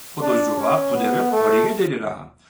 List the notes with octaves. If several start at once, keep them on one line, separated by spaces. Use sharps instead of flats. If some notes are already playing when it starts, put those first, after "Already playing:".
D4
C#4
B3
A3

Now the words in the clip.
포도주와 부대를 버리게 되리라.